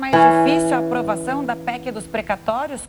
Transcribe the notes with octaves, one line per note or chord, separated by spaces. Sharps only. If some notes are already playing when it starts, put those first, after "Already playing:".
E3 C#4